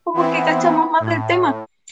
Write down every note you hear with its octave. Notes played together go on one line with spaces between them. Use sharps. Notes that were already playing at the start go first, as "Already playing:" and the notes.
E3 B3 C4 E4
A2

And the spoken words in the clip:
como que cachamos más del tema.